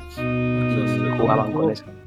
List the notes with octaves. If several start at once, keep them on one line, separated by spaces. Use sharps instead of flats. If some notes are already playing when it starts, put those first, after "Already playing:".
B2 D#4